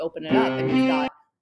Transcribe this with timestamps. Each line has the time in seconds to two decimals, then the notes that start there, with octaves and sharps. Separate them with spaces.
0.29 C3
0.70 C4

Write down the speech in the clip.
open it up and you've got